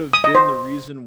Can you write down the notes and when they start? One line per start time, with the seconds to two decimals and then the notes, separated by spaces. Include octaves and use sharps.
0.13 D#6
0.24 D#5
0.35 C5